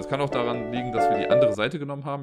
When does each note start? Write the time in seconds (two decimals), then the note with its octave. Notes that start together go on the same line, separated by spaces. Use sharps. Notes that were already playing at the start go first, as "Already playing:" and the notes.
Already playing: D4 F#4 A4
0.30 D4 F#4 A4 E5
0.53 E5
0.76 F#5
0.97 D4 F#4 A4 F5
1.14 E5
1.31 D5